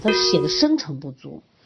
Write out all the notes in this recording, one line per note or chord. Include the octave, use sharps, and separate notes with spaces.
F#4 A#4